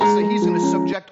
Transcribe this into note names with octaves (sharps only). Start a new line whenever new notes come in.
G#3 A#5
G#3
F3
C#4